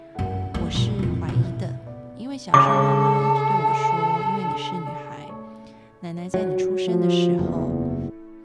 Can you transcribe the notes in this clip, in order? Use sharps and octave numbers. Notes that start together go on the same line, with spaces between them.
F#2
G3 A#3
A#2 G3
F2 A#2
A1 B2
C#3 A4 D6
F#3
F3
F#1 E2